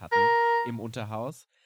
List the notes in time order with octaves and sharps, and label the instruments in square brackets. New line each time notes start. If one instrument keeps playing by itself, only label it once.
[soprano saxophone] A#4